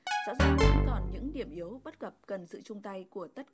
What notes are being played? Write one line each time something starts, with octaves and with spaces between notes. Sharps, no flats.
F#5 G#5
D#2 G3 C#4 F#6
G1 A4 C6